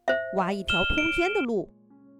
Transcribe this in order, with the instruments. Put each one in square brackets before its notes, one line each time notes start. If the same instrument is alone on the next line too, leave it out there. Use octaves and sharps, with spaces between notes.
[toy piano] C5 E5
[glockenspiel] F6 E7 G7
D7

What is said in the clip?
挖一条通天的路，